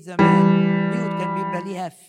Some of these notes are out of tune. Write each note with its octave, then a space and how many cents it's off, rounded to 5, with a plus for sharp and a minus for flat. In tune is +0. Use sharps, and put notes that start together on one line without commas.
E3 +25 G3 +5